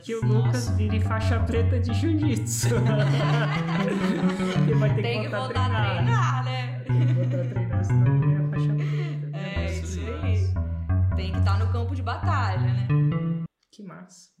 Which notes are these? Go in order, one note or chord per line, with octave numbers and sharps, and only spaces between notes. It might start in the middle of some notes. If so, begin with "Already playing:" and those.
B2
A#2
F#2
F#2
G2
F#2
E2
F#2
G2
A#2
A#2
B2
C#3
D3
E3
G3
F#3
F#3
F#3
D3
C#3
A#2
G2
A#2
B2
B2
A#2
G2
B2
C#3
D3
D3
E2
F#2
E2
F#2
E2
F#2
G2
B2
D3
E3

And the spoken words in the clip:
Que o Lucas nossa. vire faixa preta de jiu-jitsu. Ele vai ter que Tem que voltar, voltar a a treinar. treinar, né? Tem que voltar a treinar, senão não ganha faixa preta. Meu É, Deus, isso que aí. massa. Tem que estar no campo de batalha, né? Que massa.